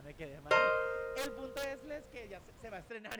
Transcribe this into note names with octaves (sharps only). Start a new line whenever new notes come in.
A#4 C5 D#5